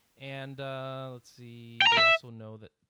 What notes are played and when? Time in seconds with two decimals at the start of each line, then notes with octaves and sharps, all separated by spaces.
1.82 G5
1.87 A#5
1.92 A#4
1.97 E5